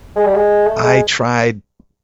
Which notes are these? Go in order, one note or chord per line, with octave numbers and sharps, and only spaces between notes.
G#3
G3
G#3
A3
G#3